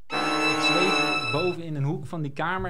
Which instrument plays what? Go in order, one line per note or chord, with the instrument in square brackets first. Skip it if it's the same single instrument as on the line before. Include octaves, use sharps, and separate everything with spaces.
[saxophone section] D2 D3 D#3 [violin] E6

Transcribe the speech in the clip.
ik zweefde boven in een hoek van die kamer.